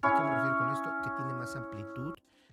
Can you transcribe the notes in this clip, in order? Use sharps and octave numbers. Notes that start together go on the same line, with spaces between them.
C#4 E4 C#5